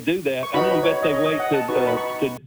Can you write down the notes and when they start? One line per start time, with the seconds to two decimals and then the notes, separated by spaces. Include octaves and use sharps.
0.43 C#6
0.54 D#4 F#4 B4 B5
0.83 C#5
1.02 D#5
1.12 C#5
1.25 D#5
1.40 F#5
1.54 A5
1.68 D#4 F#4 B4 C#6
1.78 A5
1.87 B5
1.97 C#6